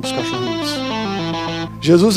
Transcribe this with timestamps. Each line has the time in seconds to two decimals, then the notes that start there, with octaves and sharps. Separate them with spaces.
0.04 C4
0.19 E4
0.33 F#4
0.47 E4
0.62 D4
0.76 C4
0.91 A3
1.05 G3
1.19 E3
1.33 E3
1.48 E3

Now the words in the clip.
para os cachorrinhos. Jesus